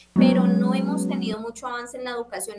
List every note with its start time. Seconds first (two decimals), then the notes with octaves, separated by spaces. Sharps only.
0.16 F#3 G#3 B3 C#4